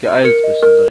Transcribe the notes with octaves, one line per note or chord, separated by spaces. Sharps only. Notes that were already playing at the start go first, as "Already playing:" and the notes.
A#4 C#7
D#5
A#4